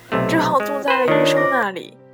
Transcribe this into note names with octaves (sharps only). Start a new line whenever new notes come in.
B1 C3 A3
G#3
B4 C5
D#3 D4 F4 C#5 D#5
C5 D6 A#6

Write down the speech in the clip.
只好住在了余生那里，